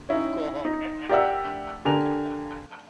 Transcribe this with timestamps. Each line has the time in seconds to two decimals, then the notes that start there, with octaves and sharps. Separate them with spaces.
0.09 C#4 D#4 E4 C#5
0.65 D#4
1.09 G4 A#4 D5 E5 F#5 E6
1.85 D3 G4 A#4 G#5 F7